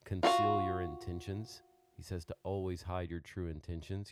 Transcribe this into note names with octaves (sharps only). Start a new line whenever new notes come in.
F4 F#4 G#4 F5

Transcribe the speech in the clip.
Conceal your intentions. He says to always hide your true intentions.